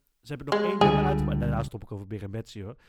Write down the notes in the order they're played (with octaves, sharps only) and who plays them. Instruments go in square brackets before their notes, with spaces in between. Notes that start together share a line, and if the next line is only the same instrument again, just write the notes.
[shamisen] G#3
[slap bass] C#2 D3 G3 [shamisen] G#4